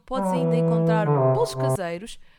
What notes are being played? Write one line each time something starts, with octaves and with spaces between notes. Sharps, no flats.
G3
F#3
E3
D3
C3
C3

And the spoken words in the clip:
podes ainda encontrar bolos caseiros,